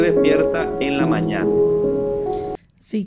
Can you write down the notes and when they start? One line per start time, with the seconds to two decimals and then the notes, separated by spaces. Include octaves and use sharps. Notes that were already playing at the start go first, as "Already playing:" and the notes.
Already playing: E3 G#3
0.16 C#4
0.58 F#4
1.00 E3
1.41 G#3
1.84 C#4
2.26 F#4